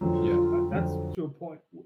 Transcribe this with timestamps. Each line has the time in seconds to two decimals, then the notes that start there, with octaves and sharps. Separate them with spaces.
0.01 F2 D3 F#3 F4
0.71 F2 D3 F#3